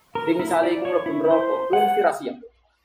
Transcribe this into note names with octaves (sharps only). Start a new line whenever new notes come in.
A#4
E4
D5
C#5
E4
C5
F#5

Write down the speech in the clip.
Jadi misalnya iku mlebu neraka, kowe mesti ra siap.